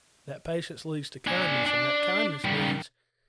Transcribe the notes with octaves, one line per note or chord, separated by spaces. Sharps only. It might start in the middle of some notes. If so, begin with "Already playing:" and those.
D4 G#5
D4
D#3 G3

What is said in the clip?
That patience leads to kindness, and that kindness leads